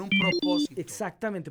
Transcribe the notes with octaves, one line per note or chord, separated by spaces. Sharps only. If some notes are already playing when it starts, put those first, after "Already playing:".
G3
F3
F4
D4